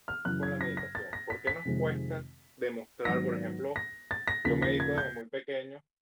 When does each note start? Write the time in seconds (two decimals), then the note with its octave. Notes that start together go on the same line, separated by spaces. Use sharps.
0.08 F6
0.25 F#2 C#3 E3 F#6
0.43 G#6
0.61 A#6
0.77 A#6
0.95 A6
1.13 A#6
1.30 B6
1.47 B6
1.65 F2 C3 D#3 G#3 C4
3.05 G#2 D#3 F#3 B3 A#6
3.76 A#6
4.11 A6
4.28 A#6
4.45 D#2 C#3 F3 A#3 B6
4.62 A#6
4.80 G#6
4.98 G6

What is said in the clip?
con la meditación? ¿Por qué nos cuesta demostrar, por ejemplo, yo medito desde muy pequeño